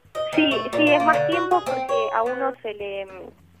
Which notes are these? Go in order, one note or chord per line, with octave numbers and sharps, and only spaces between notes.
D#5
D#3
A3
A#2
F4
A#3
D3
F#4
G#4
C4
C#5
B3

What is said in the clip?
Sí, sí, es más tiempo porque a uno se le,